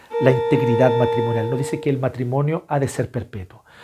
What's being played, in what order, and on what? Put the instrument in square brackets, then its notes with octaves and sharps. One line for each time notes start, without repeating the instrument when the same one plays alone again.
[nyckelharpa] A#4 A5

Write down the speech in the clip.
la integridad matrimonial. Nos dice que el matrimonio ha de ser perpetuo.